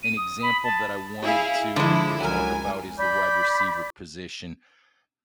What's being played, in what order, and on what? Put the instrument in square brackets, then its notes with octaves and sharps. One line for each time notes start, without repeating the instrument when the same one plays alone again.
[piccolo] D#7
D#6
B5
A5
[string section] E4 G#4 F5
[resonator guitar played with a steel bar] D3 G#3 [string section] F3 E4
[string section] C#2 G#5 [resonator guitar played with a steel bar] F#3 A#4
[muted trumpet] D5 [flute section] B5 G6